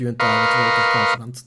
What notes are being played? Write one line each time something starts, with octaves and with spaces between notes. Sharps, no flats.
A#4 B4 D#5 F5 C6 C#6